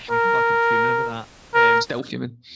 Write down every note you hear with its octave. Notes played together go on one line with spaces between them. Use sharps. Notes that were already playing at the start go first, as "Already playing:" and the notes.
A#4
A#4